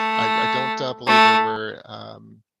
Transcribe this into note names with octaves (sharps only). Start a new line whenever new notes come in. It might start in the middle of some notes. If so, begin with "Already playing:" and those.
Already playing: A3
A3